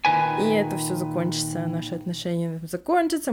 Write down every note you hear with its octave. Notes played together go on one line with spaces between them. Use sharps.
A#2 D#3 B4 G#5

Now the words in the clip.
и это все закончится, наши отношения закончатся,